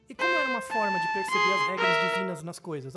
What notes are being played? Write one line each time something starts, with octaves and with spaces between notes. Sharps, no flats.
C5
A5
G#4 C6
A#4 E5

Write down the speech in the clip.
E como era uma forma de perceber as regras divinas nas coisas?